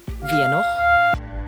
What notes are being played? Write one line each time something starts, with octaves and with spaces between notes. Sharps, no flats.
F5
F5